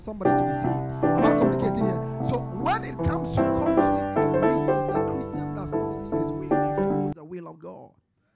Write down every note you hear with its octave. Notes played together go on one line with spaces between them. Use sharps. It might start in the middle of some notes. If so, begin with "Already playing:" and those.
C2 D4 G4
C2
E3 D4 G4
C4
A3 D4
C3 G3 C4
G3
C2 A3
C2
C2
E3
G2 C4 E4
E4
G2 D4 G4
D3 E4 A4
C5
E4 A4
D3
G4 C5
G4
G2 E4 A4
D3
G2 E4 A4
D3 E4 A4
D3 D4 G4
G3
D3